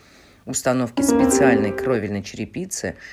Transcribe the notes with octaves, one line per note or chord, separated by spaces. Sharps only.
C#4
A#3
C4
G4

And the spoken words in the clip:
установки специальной кровельной черепицы